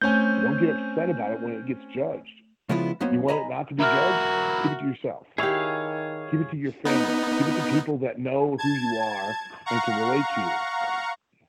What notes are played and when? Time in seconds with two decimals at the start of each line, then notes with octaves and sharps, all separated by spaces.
0.02 A3 C4 C#4 G#5 G6
2.69 C#3 F3 G#3 B3 E4 F4
3.00 F#2 A#3 B3 D#4 C5 C#5
3.28 D#5 G#5 A#5 B5
3.80 F#3 E4 F#4 A#4 E5 F6
5.38 D#3 E4 G4 G#4 C#5 F5
6.85 B3 D#4
8.58 A5 G#6
9.66 F5 F#5 A#5 C#6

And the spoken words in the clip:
So don't get upset about it when it gets judged. You want it not to be judged? Keep it to yourself. Keep it to your family. Keep it to people that know who you are and can relate to you.